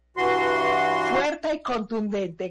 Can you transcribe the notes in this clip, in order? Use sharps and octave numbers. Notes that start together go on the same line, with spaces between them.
G2 E3 F#4 C6